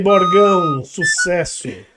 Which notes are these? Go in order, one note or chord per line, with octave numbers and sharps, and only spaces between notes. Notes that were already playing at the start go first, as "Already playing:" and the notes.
D#6
A6
F#6